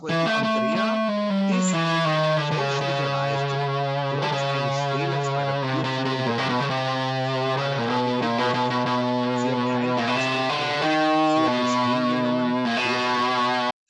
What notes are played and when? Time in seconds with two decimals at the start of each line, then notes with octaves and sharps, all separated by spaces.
0.09 E3
0.26 A3
0.43 A3
0.75 A3
1.08 G#3
1.30 G3
1.51 F#3
1.73 E3
2.05 D#3
2.37 D3
2.51 D3
2.58 C#3
2.81 C#3
4.22 D3
4.32 C#3
5.62 C3
5.84 C3
6.05 C3
6.27 A#2
6.38 C3
6.49 B2
6.60 C#3
6.70 C3
7.57 C#3
7.78 A#2
7.90 B2
8.22 A#2
8.38 B2
8.54 B2
8.70 B2
8.86 B2
9.97 A#2
10.07 B2
10.16 C3
10.49 D3
10.81 D#3
11.47 B2
12.65 A#2
12.77 B2